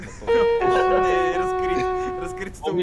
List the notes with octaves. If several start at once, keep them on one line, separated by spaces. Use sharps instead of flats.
A#4
F#4
F#4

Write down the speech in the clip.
на този въпрос. Не, разкри. Разкри сте Боби.